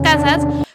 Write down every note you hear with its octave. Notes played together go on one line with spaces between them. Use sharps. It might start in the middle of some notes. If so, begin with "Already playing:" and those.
Already playing: E2 C3 D#3 C#4
D4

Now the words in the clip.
casas,